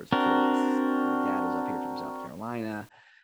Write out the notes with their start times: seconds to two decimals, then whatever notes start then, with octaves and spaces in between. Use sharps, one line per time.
0.13 C4 D4 F#4 A#4